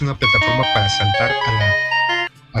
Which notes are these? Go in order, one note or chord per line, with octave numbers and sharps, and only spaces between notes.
C#6
D#4
G5
C#5
G#4
B5
D#5
A#5
F4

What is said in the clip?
una plataforma para saltar a la a